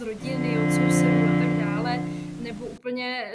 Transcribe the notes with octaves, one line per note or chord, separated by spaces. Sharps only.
F2 D3